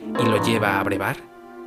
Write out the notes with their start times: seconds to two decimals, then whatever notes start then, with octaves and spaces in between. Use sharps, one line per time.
0.01 A3 D#4
0.15 C4 B4 A5 C#6 G#6
0.37 A#1 F3 B3 A#5
0.54 B4
0.65 G3 D4 E4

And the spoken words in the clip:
y lo lleva a brevar?